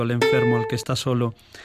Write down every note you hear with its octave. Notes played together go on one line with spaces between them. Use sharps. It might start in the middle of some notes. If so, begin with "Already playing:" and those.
A4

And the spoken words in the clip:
al enfermo, al que está solo.